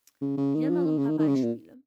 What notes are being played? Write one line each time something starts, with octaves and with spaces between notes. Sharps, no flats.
C#3
C#3
D#3
F3
D#3
C#3
D#3
D#3
C#3
C3
A#2